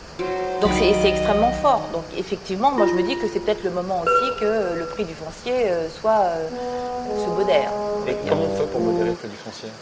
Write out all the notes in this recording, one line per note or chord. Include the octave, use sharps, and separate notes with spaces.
F#3 C5
B1 D#3 F#3 D5 D#5 B5
F4
B4
B3
G#3
G2
F3